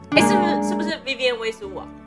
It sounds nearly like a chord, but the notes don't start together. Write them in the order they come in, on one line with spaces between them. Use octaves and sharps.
D4 G#3 A#3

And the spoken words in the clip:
哎、是不是是不是 Vivian 威舒啊？